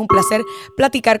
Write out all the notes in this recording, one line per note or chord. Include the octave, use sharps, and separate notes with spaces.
G4 C#6 E6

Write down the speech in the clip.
un placer platicar